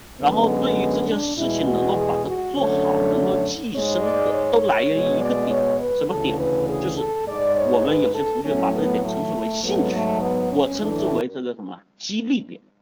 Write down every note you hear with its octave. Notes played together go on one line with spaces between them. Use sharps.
F#2 D3 G#3 B3
D4
E2 B2 G#3 E4
F#4
G#4
F#4
F#2 D3 A3 C#5
C#5
G#2 G#3 C#5
D5
C#5
B2 G#3
D5
C#5
B4
D2 C#3 E3 A4
B4
G#4
A4
G#2 G#3 D5
C#5
B4
A4
A2 F#3 A3 C#4
B3
A3
G#2 F#3 A3 B3
A3
B3
C#4
A2 E3 A3 D4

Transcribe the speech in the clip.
然后对于这件事情能够把它做好，能够记忆深刻，都来源于一个点，什么点？就是我们有些同学把这个点称之为兴趣，我称之为这个什么激励点。